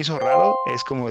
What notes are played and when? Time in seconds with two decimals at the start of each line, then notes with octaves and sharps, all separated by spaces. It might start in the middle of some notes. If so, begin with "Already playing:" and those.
0.16 C5
0.21 G5
0.27 F5
0.32 C6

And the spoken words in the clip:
hizo raro es, como